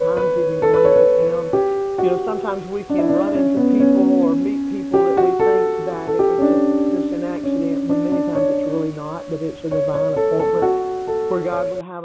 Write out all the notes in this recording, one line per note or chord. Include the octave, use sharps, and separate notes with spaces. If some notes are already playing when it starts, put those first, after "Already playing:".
Already playing: B4 C#5
B4
A4
B4
C#5
B4
G4
F#4
D4
E4
D4
C#4
B3
C#4
G4
F#4
A4
A4
G4
C#4
D4
C#4
D4
D4
C#5
C#5
C#5
A4
A4
F#4
A4
C#5